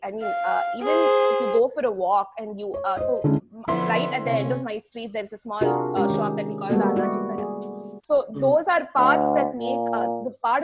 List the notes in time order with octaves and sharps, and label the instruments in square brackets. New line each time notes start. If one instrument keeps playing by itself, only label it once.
[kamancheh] F5
G#4 C5
[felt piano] C#5
C5 D#5
D3 G#3 C#4 E4
[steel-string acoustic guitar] D3 C4 [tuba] F3 [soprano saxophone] B3 [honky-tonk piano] E4 C6
[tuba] C3 [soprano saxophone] C#4
[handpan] C3 D4 F4 F#4 G#4 A#4
G#3 C#4 G4 A#4
D#3 G#4
G3 G#3 A#3 B3 F#4 A4
E4 F#4 D5
G#4
[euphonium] D2
A#2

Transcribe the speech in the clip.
I mean, uh, even if you go for a walk and you uh, so right at the end of my street, there's a small shop that we call the Anachi So those are parts that make uh, the part